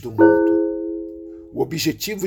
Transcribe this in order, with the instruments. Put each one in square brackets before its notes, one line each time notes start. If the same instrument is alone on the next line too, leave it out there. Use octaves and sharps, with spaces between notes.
[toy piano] E4 G#4 C5